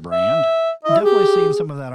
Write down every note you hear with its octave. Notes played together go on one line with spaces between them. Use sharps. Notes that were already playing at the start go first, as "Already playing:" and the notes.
E5
E4 D#5
G4 G#4